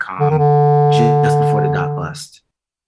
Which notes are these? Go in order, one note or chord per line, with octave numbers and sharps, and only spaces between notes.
D3
D#3
D3